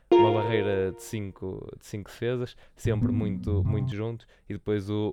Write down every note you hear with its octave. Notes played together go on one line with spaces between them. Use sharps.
F4 A#4
A2
G#2 A#3 B3
F#3
F#2
C3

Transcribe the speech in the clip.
uma barreira de 5 cinco, de cinco defesas, sempre muito, muito juntos, e depois o,